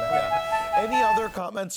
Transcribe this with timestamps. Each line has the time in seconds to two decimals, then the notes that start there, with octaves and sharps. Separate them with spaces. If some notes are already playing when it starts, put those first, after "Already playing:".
Already playing: E5
0.11 F#5
0.31 G#5
0.51 A5
0.72 G#5
0.92 A5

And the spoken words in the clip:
now. Yeah. Any other comments